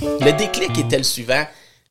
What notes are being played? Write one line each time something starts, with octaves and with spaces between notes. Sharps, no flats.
D4 A4 D5
F#4 C#5 E5 F5 G5 D6
A#2 F4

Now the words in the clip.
le déclic était le suivant.